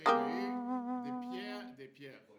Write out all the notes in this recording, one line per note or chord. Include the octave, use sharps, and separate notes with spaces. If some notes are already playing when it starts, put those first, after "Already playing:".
G#3 A#3 B3 G4